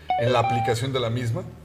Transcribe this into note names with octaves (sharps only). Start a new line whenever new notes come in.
F#5
D5
C5
G#5
G5